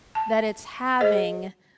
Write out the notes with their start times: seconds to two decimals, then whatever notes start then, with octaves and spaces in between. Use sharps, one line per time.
0.15 A5
1.01 G#4 C5 D#5